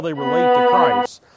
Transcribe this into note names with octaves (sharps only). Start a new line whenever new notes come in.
B3 B5